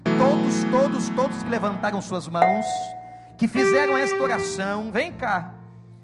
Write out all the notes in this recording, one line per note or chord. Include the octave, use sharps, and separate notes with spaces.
B2 E3 F#3 A3 B3
E5 F#5
G4